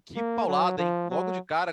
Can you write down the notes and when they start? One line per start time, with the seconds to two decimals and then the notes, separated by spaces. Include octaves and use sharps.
0.16 A#3
0.48 F#3
0.78 F3
1.10 F#3